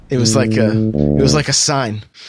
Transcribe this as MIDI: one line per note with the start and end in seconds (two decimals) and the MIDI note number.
0.18 0.94 45
0.94 1.34 38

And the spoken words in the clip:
It was like a it was like a sign.